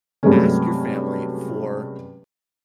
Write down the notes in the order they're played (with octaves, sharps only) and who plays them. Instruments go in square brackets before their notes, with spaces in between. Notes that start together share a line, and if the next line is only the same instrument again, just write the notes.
[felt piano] G2 C3 F#3 G#3 A3 C#4